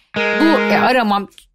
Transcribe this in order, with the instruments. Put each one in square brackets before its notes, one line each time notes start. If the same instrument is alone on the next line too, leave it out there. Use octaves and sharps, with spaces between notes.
[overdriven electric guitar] G#3 [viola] A#4
[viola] A#4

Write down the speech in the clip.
bu e, aramam